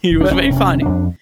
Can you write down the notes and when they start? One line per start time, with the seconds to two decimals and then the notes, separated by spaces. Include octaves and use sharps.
0.12 F1
0.21 D4
0.31 F1 C#4
0.50 C3
0.56 C#4
0.70 F1
0.82 D4
0.89 F2